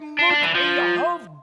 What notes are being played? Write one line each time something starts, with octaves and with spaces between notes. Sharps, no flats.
D4
D4
E3
F3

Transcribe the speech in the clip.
moet in je hoofd